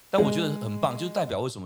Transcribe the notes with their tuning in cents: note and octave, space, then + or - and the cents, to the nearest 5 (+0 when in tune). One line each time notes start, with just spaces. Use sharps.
G#3 -10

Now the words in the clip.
但我觉得很棒，就代表为什么？